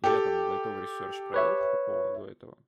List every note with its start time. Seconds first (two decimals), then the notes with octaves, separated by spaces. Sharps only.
0.04 G4 A4
1.34 B4 C#5 E5